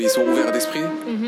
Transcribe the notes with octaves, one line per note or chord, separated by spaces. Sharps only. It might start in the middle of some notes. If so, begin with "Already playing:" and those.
C5
C5
E4
D#4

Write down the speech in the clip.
ils sont ouverts d'esprit Mhm.